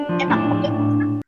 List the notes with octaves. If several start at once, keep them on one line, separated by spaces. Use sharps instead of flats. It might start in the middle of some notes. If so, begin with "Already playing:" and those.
Already playing: D4
F3
A2 D4
A2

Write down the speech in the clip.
em đọc một cái cuốn sách